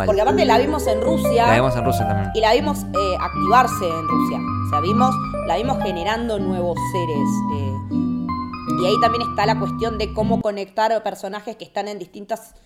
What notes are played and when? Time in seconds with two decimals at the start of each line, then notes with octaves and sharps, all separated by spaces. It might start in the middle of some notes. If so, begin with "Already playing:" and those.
Already playing: G#1
0.10 G4
0.29 G#2 G3 C4 G#4
0.48 G#4
0.67 D#2 B4
0.86 C5
1.05 D3 G#3 C4 C5
1.25 D5
1.43 G#1 B5
1.63 D#5
1.81 G2 F3 F5
2.00 G5
2.20 G#1
2.57 G#2 G3 D4
2.95 D2 D#6
3.21 D6
3.33 D3 G3 D4
3.46 C6
3.72 G#2 D#6
3.90 D6
4.10 F3 B3 D4 C6
4.29 D6
4.48 G2 D#6
4.73 D6
4.86 D3 G#3 C4
4.99 D#6
5.24 G1 D6
5.34 D5
5.43 D#5
5.63 F2 D#3 G#3
5.81 G#5
6.00 C2
6.38 B2 G3 D4
6.77 B2 B5
7.15 G#3 B3 D4
7.52 G2
7.91 F3 B3 D4
8.29 F2 C6
8.53 D#6
8.66 C3 D#3 B3 D#4
8.79 D6
9.05 F2
9.43 D#3 B3
9.80 C2
10.19 C3 D#3 G3 B3